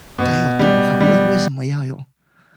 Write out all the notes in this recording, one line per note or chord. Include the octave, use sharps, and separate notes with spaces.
B2
G3
G3